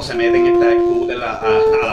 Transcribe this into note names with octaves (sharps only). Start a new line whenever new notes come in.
F4
A4